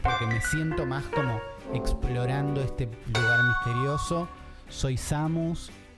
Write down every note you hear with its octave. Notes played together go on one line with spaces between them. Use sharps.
C5 F#5 D6
B6
F#6
F4
A#4 C#5
G2 F#3 A3 C4
G3 B3 D4 F#4
F#5 C#6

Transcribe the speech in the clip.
Porque me siento más como explorando este lugar misterioso. Soy Samus.